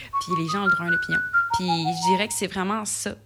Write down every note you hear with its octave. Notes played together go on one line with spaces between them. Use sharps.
C#6
C#6
D#6
F6
F#6
F#6
F6
A#5
G#5
F#5
A#5